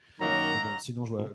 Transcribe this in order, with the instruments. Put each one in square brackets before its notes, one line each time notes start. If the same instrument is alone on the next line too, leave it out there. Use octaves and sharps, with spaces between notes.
[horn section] F#2 D#3 F#3 A#3 A#5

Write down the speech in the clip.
hein mais bon, sinon je vois.